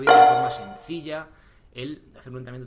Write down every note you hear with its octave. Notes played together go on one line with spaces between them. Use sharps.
A#4 D5 F#5